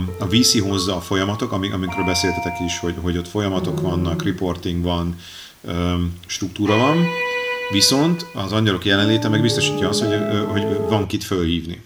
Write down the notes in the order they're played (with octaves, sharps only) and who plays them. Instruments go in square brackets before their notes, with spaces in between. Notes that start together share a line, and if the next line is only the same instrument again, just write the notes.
[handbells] A4
C#6
F5 A#5 D7
[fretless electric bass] D#3 F3 F#3
[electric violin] B4
[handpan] D4
D3
G#4
G#3
E5
A4
G#4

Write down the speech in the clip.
a VC hozza a folyamatok, amik, amikről beszéltetek is, hogy, hogy ott folyamatok vannak, reporting van, struktúra van, Viszont az angyalok jelenléte meg biztosítja azt, hogy, hogy van kit fölhívni.